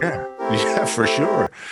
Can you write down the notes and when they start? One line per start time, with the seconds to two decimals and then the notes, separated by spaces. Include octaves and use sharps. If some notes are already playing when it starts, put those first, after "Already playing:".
Already playing: C4 G4
0.38 A3 C4 E4 G4 A#4
0.59 A4
0.79 A#4
0.99 A3 C4 E4 G4 A4
1.20 A#4